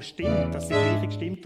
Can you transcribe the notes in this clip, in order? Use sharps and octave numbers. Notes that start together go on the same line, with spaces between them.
E2 C#3 E3 D5
G#2 G#3 D4 E5